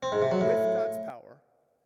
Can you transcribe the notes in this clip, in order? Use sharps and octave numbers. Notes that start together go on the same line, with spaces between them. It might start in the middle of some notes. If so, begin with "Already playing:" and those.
C4
G#2
C3
F#3
A2